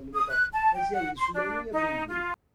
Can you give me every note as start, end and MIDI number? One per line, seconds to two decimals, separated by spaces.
0.15 0.26 87
0.28 0.45 90
0.52 0.71 81
0.74 0.92 79
0.93 1.08 78
1.17 1.27 84
1.33 1.59 62
1.72 2.01 63
2.08 2.32 65